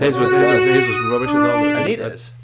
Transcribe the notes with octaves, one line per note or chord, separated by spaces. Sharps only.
F#4
D#6
D4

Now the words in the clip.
his was his well. was his was rubbish as well. The- the- Anita's.